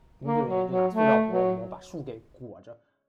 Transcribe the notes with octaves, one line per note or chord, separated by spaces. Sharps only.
A#3
F#3
F#3
A3
F#3